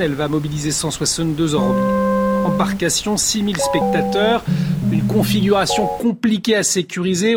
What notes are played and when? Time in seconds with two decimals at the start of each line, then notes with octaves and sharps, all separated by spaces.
1.57 G3 C5
3.59 C#5 G#5 B5
3.81 G3 B4 G5
4.47 D3 F3 F#3
4.82 B2 G3 G#3
5.69 A#4 C#5 F#5 G#5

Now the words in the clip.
Elle va mobiliser 162 embarcations, 6000 spectateurs une configuration compliquée à sécuriser.